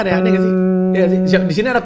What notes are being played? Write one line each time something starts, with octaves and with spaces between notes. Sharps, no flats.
F#3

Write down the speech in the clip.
aneh-aneh gak sih? Iya? Siap, di sini anak